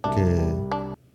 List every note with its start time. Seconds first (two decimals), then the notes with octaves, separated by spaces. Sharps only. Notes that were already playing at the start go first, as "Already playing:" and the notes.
0.04 C2 D4
0.37 G3
0.72 D4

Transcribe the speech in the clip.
que,